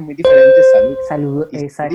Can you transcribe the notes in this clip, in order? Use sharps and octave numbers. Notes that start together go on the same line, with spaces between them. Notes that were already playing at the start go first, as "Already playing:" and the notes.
C5